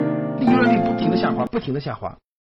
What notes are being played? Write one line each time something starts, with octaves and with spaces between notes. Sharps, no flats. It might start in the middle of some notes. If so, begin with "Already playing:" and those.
Already playing: C3 D#3 A#3 D4
A#2 F3 A3 C4 G5
F5
F5
A#2 F3 A3 C4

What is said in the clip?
利润率不停的下滑，不停的下滑，